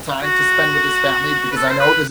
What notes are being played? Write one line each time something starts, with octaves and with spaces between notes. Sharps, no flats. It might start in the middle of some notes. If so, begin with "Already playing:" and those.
F#4
B4
A4
C5
B4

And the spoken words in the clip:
time to spend with his family because I know this